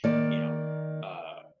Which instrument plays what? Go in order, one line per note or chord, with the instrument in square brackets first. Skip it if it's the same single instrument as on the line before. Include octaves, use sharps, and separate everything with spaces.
[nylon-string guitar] D#3 A#3 D5